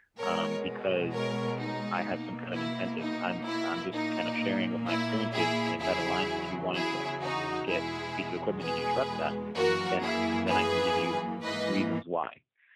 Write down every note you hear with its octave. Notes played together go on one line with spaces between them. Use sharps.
B2 G#3 A#4 C#5
A#4 C#5
D#4
B2 A#3
E4
D#4
E4
A#2 A#3 D#4
E4
E4 G#4
E2 C#3 F#3 E4 G#4
E4 G#4
D#4 F#4
E2 B2 G#3 E4 G#4
G#4 B4
F#2 E3 A#3 F#4 A#4
E4 G#4
G#4 B4
G#2 E3 A#3 B4 D#5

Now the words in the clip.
um, because I have some kind of incentive. I'm I'm just kind of sharing what my experience is, and if that aligns with you wanting to get a piece of equipment and you trust that, then then I can give you reasons why.